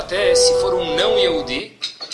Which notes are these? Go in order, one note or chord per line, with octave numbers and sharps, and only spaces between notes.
B2 G4 B4
G3 B3
B2 F#4 A4
G3 B3
B2 G4 B4
A4 C#5
A3
C#5 E5
B2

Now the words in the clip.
até se for um não Yehudi,